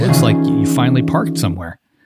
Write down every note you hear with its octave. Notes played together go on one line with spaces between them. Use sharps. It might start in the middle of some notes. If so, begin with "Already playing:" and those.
D#3 E3 C#4 F4 G#4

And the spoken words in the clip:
looks like you finally parked somewhere.